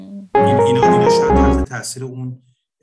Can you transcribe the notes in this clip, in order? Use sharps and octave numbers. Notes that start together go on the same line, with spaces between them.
G#2 F#3 C#4 G#4
A#4
F#2 F3 G#3 C4 G#4
A#4
C2 C3 F#3 C#4 G#4